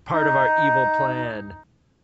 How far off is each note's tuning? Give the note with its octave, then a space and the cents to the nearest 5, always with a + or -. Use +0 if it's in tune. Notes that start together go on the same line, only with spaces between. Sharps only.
D#4 +5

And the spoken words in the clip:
Part of our evil plan